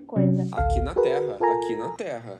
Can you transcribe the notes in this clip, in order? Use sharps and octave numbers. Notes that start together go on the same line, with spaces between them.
C3 F#3 C#4
A1 D2 A4 F5
F#4 G#4 A#4 B4
F4 A4 A#4 G#5 A#5